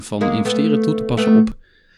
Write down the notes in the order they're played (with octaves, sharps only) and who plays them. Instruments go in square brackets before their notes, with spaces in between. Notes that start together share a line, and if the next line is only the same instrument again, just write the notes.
[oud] G#3 A#3
A3 B3
A3 B3